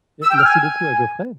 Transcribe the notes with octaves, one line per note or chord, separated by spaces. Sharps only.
E6
G5
F6
G#5